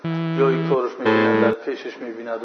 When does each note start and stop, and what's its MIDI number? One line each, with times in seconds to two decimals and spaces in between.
0.04 0.74 52
1.05 1.49 45
1.05 1.26 68
1.05 1.26 69
1.05 1.26 72
1.34 1.50 56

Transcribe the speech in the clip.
جای کارش می‌بیند در پیشش می‌بیند.